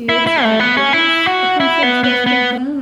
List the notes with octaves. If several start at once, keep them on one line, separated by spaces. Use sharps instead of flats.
E4
E4
A3
B3
C#4
E4
F#4
E4
B3
B3
B3